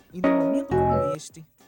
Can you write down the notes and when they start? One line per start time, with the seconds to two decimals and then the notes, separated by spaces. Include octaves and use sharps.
0.24 C#4 E4 A#4 D#5
0.71 F1 F#4 D#5 G#5
0.89 B4 C#5 E6